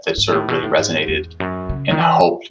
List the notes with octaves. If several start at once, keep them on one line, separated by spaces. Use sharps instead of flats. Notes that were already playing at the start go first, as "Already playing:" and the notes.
G#2
A2
B2
A2
G#2
E2
F#2
C#3
D#3
E3